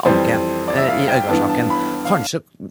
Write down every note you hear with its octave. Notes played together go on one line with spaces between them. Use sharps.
F2 E3 G3 C4 C5
D5
E5
F5
G5
G2 E3 B3 A5
A5
B5
F5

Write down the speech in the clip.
anke eh, i Øygardssaken. Kanskje